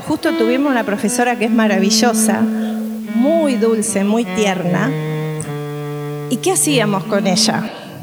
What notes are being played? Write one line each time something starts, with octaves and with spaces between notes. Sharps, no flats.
E4
C#4
B3
A3
G#3
G3
F#3
D#3
D3
D#3
A3